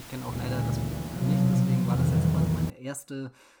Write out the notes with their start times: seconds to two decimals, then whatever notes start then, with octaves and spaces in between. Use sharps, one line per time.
0.24 G1 D2 A#2 C#3 E3
1.10 B1 C3 F3 F#3
1.87 F#1 C2 F2 A#2 D#3 E3